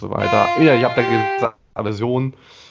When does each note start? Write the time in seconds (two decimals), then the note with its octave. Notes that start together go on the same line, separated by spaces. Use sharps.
0.20 F4
0.60 F4
0.97 G4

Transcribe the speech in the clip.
so weiter. Ich habe da gewisse Aversionen.